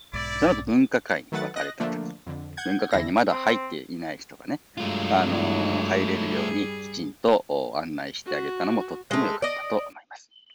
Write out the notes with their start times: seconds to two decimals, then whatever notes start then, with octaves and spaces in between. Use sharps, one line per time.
0.13 B1 G#2 E4 D5
1.32 D#3 F#3 A3 B4 F#5 A6
1.56 D#5 F#6 A#6
1.80 D3 F3 A3 A#3 D4
2.26 F2 D3
2.57 F#5 G6 G#6
2.91 E2 D3 E4 A#6
3.31 C4
4.77 G2 F#3 G#3 A3 F4
6.29 G3 G#4
8.26 F#4
9.11 G#3 A3
9.42 D5 D#5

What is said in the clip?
その後文化会に分かれた時、文化会にまだ入っていない人がね、あのー、入れるようにきちんと案内してあげたのもとっても良かったと思います。